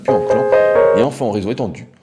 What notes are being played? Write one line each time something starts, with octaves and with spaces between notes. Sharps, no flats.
G#4 C5
G#4 C5
C5 D#5
A#4 C#5